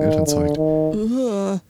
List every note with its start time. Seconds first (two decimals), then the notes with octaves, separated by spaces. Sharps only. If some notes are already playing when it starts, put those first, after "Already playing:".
Already playing: D#3
0.25 D3
0.57 D#3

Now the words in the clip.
Eltern zeigt. Ugh.